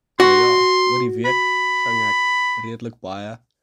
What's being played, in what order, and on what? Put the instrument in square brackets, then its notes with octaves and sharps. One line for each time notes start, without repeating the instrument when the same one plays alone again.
[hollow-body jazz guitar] F#4 [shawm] C6
[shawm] B5